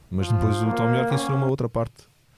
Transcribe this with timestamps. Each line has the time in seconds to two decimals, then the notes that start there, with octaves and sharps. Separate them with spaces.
0.20 F3
0.65 A#3
1.12 C#4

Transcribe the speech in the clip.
Mas depois uhum. o Tom York ensinou uma outra parte